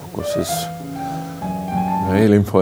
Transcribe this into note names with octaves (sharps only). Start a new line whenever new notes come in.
D5
D#5
E5
E3 F5
C#3
G5
E3
F#2 G#5
F#2 G5
G#5
A5
C#3